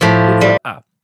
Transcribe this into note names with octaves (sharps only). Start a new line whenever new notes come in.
A2 F3 G4
G3